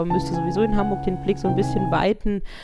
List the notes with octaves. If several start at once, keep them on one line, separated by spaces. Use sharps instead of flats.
C#2 C#3 E3 A5
G#5
G#5
F#5
C2 C3 D#3 G5
G#5
G#5